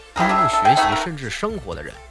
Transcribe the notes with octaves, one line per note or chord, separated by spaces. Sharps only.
E4 G4 G#4 A#4
D4 G#4 E5
A4
G#4 G5 G#5
A3 D#4 F#4
A#4